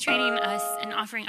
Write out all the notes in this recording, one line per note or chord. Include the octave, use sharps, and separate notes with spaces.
G#4 D#5 F5